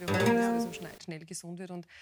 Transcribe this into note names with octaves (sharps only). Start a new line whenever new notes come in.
G2
F#3
A#2
A#3